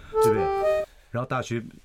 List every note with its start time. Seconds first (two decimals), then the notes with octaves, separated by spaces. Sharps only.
0.15 A4
0.35 G4
0.63 D#5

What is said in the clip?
对不对？然后大学